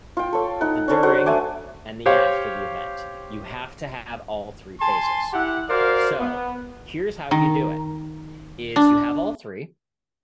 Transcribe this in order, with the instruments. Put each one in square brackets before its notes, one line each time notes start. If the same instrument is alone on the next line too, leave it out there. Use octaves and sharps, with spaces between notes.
[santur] F4 G5
A4 C#5
D#4 F#5
C#4 D4 A4 C5
F#3 C5 F#5
A3 G#5 D6
[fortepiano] G4 C5 C#5 F5
[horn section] G#5 A5 C6
E4 G4 F#5
F#4 A#4 C5 D5 F5
B3
[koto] D#3
D4